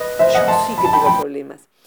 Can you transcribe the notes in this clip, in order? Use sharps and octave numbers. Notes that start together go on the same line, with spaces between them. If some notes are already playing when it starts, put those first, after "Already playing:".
Already playing: B4 D#5
C5 E5
D#5 F#5
A5 C6
B5
A5
G5 B5
G5 B5